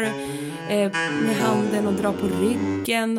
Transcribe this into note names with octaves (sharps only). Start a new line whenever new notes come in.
C#3
D3
E3
E3
D3
C#3
B2
A2
F#2
E2
F#2
F#2
G2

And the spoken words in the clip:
det eh, med handen och dra på ryggen